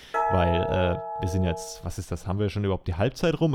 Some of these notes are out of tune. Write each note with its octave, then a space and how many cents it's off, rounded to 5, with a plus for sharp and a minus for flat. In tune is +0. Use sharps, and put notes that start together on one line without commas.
A#4 -15 E5 +0 G#5 +35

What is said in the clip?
weil äh, wir sind jetzt, was ist das, haben wir schon überhaupt die Halbzeit rum?